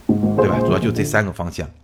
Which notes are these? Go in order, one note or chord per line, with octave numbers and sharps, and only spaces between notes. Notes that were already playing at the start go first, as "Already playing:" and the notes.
G#2
G#1
A#1 G#4 C5
A#1
F3
A#1
D3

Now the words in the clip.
对吧？主要就这三个方向。